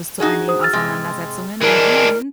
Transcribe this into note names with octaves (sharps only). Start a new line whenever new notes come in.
D#4 F#4 G#4
C5 D#6
E6 F6 A6
G#2 C3 G#3
E3 G#3 D4 A#4